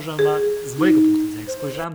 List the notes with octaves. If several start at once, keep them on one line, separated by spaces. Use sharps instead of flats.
G#4
D#4
C5